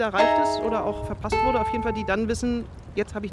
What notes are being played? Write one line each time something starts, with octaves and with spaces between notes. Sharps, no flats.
D#4 G#4 E5 A#5
A4